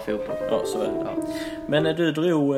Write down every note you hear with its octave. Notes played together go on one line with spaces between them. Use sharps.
C5
C5
D#5
C5
A4
G4
F#4
E4
E4
E4
D#4
E4
G4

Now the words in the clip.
fotboll. Ja, så är det. Ja. Men när du drog...